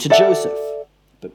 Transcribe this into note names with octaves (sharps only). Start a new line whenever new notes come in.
A4 D5 E5 F#5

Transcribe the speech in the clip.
to Joseph, but